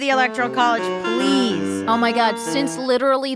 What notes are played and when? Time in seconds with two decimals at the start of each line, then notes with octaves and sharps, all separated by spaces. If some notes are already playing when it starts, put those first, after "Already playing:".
0.12 A3
0.39 C3
0.60 D#4
0.78 F#3
1.04 F4
1.19 G3
1.50 G2
1.92 A#3
2.46 E3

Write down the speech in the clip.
the electoral college, please. Oh my God. Since literally